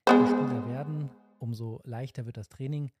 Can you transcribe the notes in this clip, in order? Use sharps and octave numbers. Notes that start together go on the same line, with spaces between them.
G#3 B3 C5